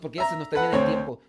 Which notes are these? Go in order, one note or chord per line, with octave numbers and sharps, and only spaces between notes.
E5 A#5
A4 B4 F#5
D2 C4 C#5